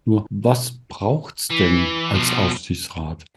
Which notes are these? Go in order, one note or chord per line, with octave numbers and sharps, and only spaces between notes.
E3
B2 F3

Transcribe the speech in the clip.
Nur was braucht's denn als Aufsichtsrat?